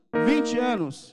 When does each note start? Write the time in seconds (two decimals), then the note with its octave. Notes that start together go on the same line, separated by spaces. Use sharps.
0.13 A#3 D#4 A#4